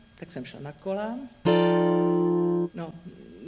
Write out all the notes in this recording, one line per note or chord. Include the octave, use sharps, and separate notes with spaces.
F3 D#4 F4 A4 D5 G5